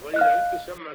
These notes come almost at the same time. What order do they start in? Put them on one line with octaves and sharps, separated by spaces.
D#5 F#6 F6 F5